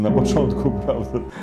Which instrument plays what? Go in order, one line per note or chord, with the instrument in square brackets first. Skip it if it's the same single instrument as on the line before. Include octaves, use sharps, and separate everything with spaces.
[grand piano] C2 B2 G#3